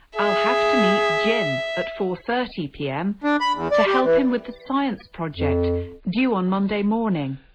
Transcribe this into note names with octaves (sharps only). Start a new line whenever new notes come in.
G#4 E5
D4
B5
E2
D5
G4
E3
F2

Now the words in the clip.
I'll have to meet Jim at 4.30 p.m. to help him with the science project due on Monday morning.